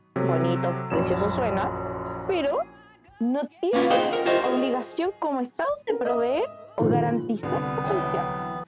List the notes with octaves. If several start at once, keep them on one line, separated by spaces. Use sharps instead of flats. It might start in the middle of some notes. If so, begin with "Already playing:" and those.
C3 F#3 A4
A#1 F#2 F#3 E4 E7
A#3 B3 C#4 E4 F4
B3 D#4 F4 G#4 C5 G5
A#4
F4 G4 C5 C#5 D#5 E5
G#4
A#4
D#5 E5 D#6
A#1 A#2 D3 D#3 F3 G#3
C2 D3 B3
E3 F#3 G5